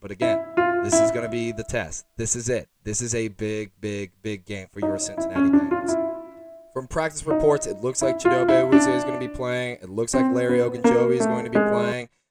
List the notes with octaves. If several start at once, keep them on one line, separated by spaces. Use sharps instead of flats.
E4
F4
E4
D#4
E4
C#4
D4
F4
E4
D#4
E4
F4
E4
D4
C4
B3
A#3
A3
G#3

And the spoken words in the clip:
But again, this is going to be the test. This is it. This is a big, big, big game for your Cincinnati Bengals. From practice reports, it looks like Chidobe Awuzie is going to be playing. It looks like Larry Ogunjobi is going to be playing.